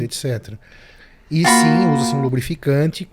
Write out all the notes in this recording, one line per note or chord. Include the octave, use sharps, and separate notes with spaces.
A#3 F4 F#4 B5